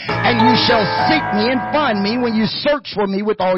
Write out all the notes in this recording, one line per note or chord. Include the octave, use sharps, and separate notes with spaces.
A#1 G#4
A4
G#2
C5
A1 F#5